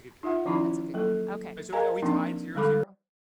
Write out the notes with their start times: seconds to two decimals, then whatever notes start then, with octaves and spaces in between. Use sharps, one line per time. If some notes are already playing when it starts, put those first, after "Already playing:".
0.23 D#4 F4 E5 F#5
0.45 D#3 F3 C#4 D#4 E4 B5
0.94 F#3 A#3 A4
1.72 G#4 A#4 D#5 F5 G#5 A#5
2.02 F3 A#3 C4 D4 D#4
2.55 D3 G3 G#3 A4 B5 D6